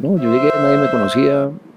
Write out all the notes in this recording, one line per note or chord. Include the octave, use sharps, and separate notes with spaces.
C5 E5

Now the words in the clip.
No, yo llegué, nadie me conocía,